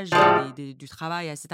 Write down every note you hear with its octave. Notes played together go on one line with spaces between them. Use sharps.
A2 F3 G3 G#3